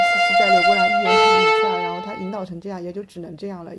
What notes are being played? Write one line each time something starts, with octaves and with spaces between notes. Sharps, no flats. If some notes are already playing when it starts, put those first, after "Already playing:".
Already playing: F5
A4